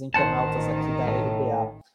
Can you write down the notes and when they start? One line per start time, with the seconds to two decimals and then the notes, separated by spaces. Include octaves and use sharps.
0.14 A1 D#3 C5 F#5 A5
1.07 A2